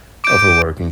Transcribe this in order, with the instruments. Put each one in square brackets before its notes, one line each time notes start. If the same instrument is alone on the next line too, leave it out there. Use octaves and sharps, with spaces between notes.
[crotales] D6 G6 D7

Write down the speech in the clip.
of her working